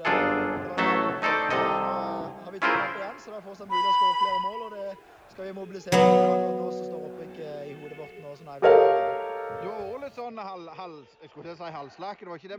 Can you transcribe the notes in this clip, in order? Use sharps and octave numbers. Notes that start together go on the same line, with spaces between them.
G1 F#2 D4 F4 G#4 A4
A1 F#3 A3 A4 E5 A5
A3 D#4 A4 C5 D5
C2 C3 A4 D#5
C#4 E4 F4 G#4 A#4 C5
B5
F#3 B3
G4 A4 A#4 C#5 D#5 F5